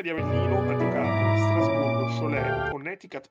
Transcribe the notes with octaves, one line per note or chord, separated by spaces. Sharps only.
F#2 B2 G#4 D5
F#3 E4
G#2 A#5 D6
A#2 C#4 D6
D2 A3 G4 F5 G5